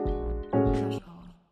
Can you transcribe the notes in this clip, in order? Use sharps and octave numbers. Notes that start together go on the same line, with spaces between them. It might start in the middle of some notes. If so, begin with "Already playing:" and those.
Already playing: G#3 D4 F#4
A2 G#3 C#4 F#4 C#5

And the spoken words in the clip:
Blaschauer.